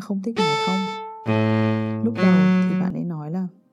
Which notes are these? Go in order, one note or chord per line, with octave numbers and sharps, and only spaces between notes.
A4
A2
F#3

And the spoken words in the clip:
không thích mày không? Lúc đầu thì bạn ấy nói là